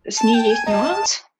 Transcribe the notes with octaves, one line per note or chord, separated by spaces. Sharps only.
A5
G5
G#5
D#5 A5 A#5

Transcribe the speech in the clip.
С ней есть нюанс.